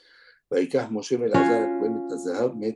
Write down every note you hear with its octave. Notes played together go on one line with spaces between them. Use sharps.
C#4 F4 F#4 C#5